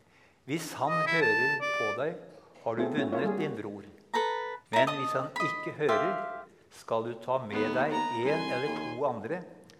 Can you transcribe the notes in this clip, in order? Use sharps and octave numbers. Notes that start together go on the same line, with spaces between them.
D#5
E4
A5
D5
A3 B3 C4 E4 G#4 A4
A3 C#4 E4 F#4
A#3 E4 F4 C#5 E5
G3 G#4
F#4
A4 B4 A5 A#5
E4 A#5
D#5 A5 D#6
D#5 B5
G4 C5 E5 F5
D#2 B3
B3 A#5
C2 G#5 C6
D#2